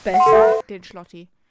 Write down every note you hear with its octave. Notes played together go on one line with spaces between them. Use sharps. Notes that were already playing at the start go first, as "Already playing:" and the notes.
F#5
C6
A4
E5